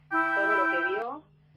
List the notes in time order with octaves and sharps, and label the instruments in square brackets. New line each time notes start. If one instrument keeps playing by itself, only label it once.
[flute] E4 [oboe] G5